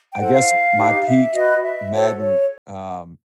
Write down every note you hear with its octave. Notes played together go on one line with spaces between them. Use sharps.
G5
E4 A4 C5 F#5
F5
D#4 G4 B4
E5
F#4 B4 D#5
E5
F#4 A4 C5 C#5
C#5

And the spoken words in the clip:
I guess my peak Madden um,